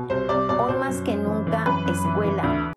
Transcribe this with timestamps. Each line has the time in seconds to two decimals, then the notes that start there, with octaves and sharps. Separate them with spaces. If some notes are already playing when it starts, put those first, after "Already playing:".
Already playing: B2
0.10 C2 C5
0.29 C2 D5
0.49 B2 D5
0.69 B2 C5
0.88 F#2
1.08 F#2
1.27 E3
1.47 E3
1.66 F#2 B4
1.86 F#2
2.05 E3
2.24 E3
2.43 D2